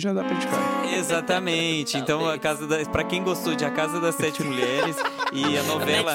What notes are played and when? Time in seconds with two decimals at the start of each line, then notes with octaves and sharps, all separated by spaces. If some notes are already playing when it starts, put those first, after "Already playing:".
0.19 G3 B3 C4 D#4 G#4 C5
0.52 C#4
0.83 C4
1.16 B3
1.48 A#3
2.12 A3
2.78 F#3 A#3 C#4 E4 A4
3.42 B3
3.75 D4
4.07 C#4
5.36 G#2 E3 G#3 C4 F4